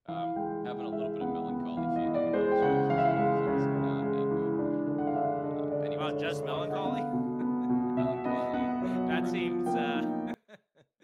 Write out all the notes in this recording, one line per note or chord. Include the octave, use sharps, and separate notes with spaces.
E3 F5
G#3 G5
E3 F#5
G#3 E5
B3 F#5
B3
E3 F5
D#5
E3
D5
G#3 C5
G5
C#3 F#5
E3 F5
E5
F5
G#3
C#3
C#3
G#3
E3
D4
D3
F#5
F5
D4 E5
D3 D#5
D3 D5
D3 C#5
D3 C#5
D#5
D3 D#5
F#5
B3 F5
B2
B3
B2
B2 E5
B3 D#5
B3 F#5
F#3
F3
F3
A#3 G5
D#4